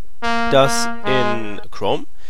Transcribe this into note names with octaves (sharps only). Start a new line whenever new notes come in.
A#3
A#3
G#3